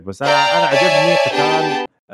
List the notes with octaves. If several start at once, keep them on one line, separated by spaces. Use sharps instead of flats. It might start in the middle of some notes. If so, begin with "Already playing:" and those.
D5 F5 G5 A#5
C#5 D5 E5 G#5 A5
B3 D4 G4 G#4 G5 A5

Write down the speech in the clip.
بس أنا أنا عجبني قتال